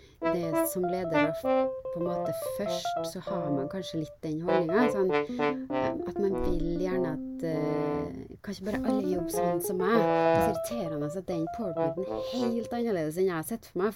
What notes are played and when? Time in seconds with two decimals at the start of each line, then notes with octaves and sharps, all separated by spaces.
0.22 E4 B4
0.43 D5
0.53 E4
0.64 D5
0.84 F5
1.04 E5
1.14 D4
1.24 E5
1.44 C4 D5
1.64 C5
1.85 C5
2.01 C5
2.06 F3 D5
2.25 E5
2.42 D5
2.46 C5
2.66 F3 E5
2.85 F5
2.97 E3 E5
3.27 F3 D5
4.48 E3 C5
4.69 E5
4.78 D3
4.82 B4
4.89 C5
5.09 D3 A4
5.29 B3
5.39 D3
5.49 C4
5.70 C3 D4
5.85 E4
5.99 F4
6.16 F4
6.31 B2 E4
6.46 D4
6.61 D4
6.76 D4
6.91 C3 C4
7.51 D3
8.73 C4
8.88 C4
9.04 D4
9.12 F4
9.18 E4
9.34 F3 G#4
9.50 F4
9.64 G#4
9.80 A4
9.95 E3 C5
10.10 D5
10.26 E5
10.41 F5
10.55 E5
10.71 D5
10.86 D5
11.01 D5
11.32 D5
11.47 F5
11.62 E5
11.77 E3 E5
11.97 C5
12.08 A2
12.18 C5
12.38 B2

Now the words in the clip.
det som leder og på en måte først, så har man kanskje litt den holdninga. Sånn, at man vil gjerne at uh, Kanskje bare alle jobber sånn som meg. Og så mm. irriterende at den powerpointen er helt annerledes enn jeg har sett for meg.